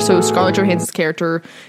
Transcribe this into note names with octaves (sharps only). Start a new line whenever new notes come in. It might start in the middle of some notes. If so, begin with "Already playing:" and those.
Already playing: A2 E3 B3 E4 G#4
F#4 A4
A2 E3 G#3 G#4 B4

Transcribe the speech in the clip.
So Scarlett Johansson's character,